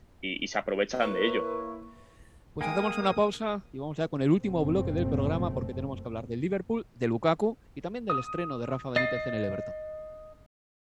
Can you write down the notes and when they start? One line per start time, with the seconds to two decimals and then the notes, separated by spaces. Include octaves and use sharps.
1.00 A#3 E4 A#4 B4 C#5
2.61 G#3 A#3 A#4 G5 G#5 D#6 D7
4.39 F1 F#2 A#2 A3 C4
8.10 D#6
8.96 D#5 A6 C7